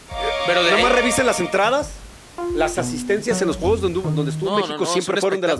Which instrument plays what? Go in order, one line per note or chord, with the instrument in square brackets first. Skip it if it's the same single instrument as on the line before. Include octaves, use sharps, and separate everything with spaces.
[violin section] C#5 D#5 F5 A#5 C#6 D6
[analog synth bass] F4
B2
F#3
F2
D#3